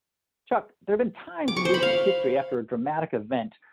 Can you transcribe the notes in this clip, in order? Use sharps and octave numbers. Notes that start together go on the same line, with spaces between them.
D6
C#6
C5
B5
F5